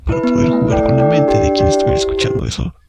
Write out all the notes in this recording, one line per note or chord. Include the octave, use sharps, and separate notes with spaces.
E4 B4
B3
E4 B4
A3
E4 A4 D5 G5
A3
E4 A4 D5 G5
D4
G4 D5 G5
D4
G4 D5 G5
E4
G4 C5
E4
G4 C5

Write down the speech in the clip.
Para poder jugar con la mente de quien estuviera escuchando eso.